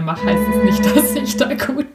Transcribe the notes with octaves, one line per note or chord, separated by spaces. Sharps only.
D2 G#3 A3 B4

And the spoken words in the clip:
mache, heißt das nicht, dass ich da gut